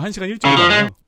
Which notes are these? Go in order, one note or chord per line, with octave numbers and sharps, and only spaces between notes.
C#3
F3
G#3